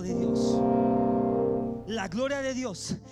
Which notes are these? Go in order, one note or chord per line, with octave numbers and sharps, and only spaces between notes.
G2 C3 A#3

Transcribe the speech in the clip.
de Dios. La gloria de Dios